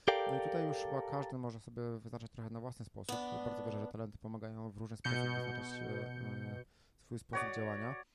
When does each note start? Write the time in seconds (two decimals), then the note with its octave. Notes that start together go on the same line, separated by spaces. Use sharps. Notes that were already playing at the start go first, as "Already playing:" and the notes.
0.08 G4 A4 A#4 D5 F5 G5
3.09 B3 D4
5.04 B2 G6 C#7
7.33 F#4 C#5 D5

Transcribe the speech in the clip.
No i tutaj już chyba każdy może sobie wyznaczać trochę na własny sposób. Bardzo wierzę, że talenty pomagają w różny sposób wyznaczać e, e, swój sposób działania,